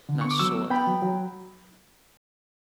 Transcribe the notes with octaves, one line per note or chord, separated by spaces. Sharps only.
D3
B3 C#6
D6
F#3 C#6 E6
B3
B3 G5 B5
F#3
F#3